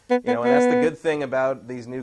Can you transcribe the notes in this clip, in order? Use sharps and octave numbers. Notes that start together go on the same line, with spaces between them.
B3
B3
B3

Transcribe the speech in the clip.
You know, and that's the good thing about these new